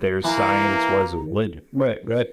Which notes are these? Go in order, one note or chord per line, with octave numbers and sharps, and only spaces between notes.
E3 A#3 A#5